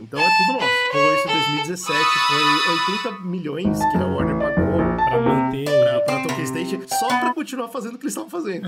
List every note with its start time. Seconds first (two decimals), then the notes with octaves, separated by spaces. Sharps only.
0.16 A5
0.59 B4
0.92 C#5
1.27 A4
1.86 B5 C#6 D#6 E6 F#6 A6
3.64 G#1
3.81 A5
3.95 F#2
4.19 A1
4.40 D5
4.57 F#1
4.78 A#1
4.98 A5
5.13 A#3
5.26 C3
5.66 D5
6.08 C4
6.29 C3
6.91 G5
7.10 B3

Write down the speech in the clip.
Então é tudo nosso. Rolou isso em 2017, foi 80 milhões que a Warner pagou Pra manter o. pra, pra Tolkien State só pra continuar fazendo o que eles estavam fazendo.